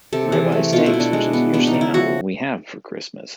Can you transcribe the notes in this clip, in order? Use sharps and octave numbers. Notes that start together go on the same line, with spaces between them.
C3 A4
E3 G#4
A3
B2 F4
E4
B2
D4
G#3
B3
B3 D4
D#4
C#3
E4
F3 F#4